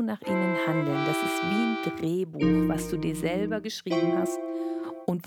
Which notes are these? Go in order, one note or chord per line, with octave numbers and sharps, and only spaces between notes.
E4 C5 A5
G4 F#6
G1 F3 D#4 A#4 D7
E4 F4 C5 E5 G5 C#6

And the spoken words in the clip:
nach ihnen handeln. Das ist wie ein Drehbuch, was du dir selber geschrieben hast und